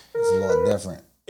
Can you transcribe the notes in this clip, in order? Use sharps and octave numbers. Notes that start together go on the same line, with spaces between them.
A#4
B4